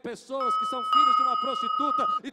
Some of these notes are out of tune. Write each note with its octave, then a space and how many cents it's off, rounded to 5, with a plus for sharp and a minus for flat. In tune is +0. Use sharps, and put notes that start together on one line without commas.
D#6 +45
D#6 +5